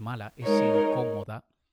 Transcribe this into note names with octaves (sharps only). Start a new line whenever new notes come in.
G#3 D#4 A#4 C#5